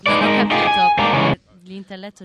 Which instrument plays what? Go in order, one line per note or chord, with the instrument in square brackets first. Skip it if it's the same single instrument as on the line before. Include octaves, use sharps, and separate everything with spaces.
[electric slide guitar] D#4 B4 D5
G#3 D#4 A#4
D#4 F4 G4 G#4
G#5
G#2 A#3 D4 G4 A#5
C#3 E3 G#3 C#4